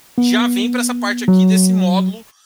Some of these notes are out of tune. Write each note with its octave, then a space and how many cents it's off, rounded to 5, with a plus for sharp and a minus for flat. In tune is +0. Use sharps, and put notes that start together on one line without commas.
B3 -25
F#3 +10